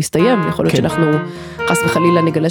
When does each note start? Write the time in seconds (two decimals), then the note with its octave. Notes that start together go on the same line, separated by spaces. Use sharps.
0.19 F3 G#3
0.43 D#2
0.65 A#3
0.89 D3 D#4
1.13 F3
1.35 D#2
1.59 A#3 A#4
1.83 A#2
1.95 C5
2.07 F4
2.29 G3